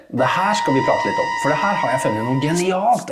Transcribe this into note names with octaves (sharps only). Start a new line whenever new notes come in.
A#5 B5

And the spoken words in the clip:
Det her skal vi prate litt om. For det her har jeg funnet noe genialt.